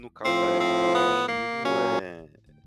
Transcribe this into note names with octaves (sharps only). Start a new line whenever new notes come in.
A2 F3 C4
C4
B3
A#3
A#2 F#3 C#4